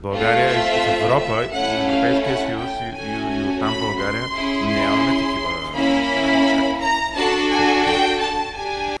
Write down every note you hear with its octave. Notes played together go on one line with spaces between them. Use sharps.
A3 C4 F4
E5
E5
A3 C#4 E4 F#5
F5
F#5
G5
A3 C#4 F#4 G#5
G#5
B5
C6
C#4 E4 G#4
C6
A#3 C#4 E4 B5
A#5
D4 F#4 A4 A5
G#5
G5
A5
D4 G4 G#5